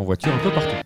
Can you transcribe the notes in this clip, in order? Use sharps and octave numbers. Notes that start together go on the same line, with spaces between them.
F#2 D3 D#3
D#4 E4
G#3
D4 F4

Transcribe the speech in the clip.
en voiture un peu partout.